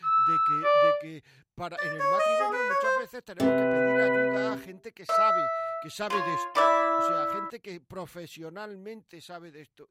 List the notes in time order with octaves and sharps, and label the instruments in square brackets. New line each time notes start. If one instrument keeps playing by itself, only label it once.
[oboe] E6
D5
[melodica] D5
C#5
D#5
G#4
B4
C#5
C5
[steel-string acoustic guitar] C3 [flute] B4
[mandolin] E5
F4 C#5
E4 D5 E5